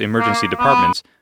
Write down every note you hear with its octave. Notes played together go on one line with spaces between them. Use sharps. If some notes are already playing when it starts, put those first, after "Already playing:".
A#3
B3